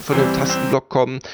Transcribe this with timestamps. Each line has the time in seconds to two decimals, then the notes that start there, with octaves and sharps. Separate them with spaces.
0.12 E2 E3 G3 C4
0.50 C4